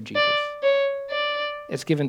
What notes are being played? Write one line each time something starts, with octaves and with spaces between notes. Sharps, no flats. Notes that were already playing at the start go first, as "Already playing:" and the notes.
D5
C#5
D5